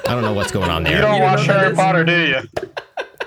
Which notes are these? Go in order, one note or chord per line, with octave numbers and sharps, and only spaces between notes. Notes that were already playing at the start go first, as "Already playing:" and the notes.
F#4
C#3
E3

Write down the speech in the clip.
I don't know what's going on You there. don't You don't watch Harry? Potter, do you?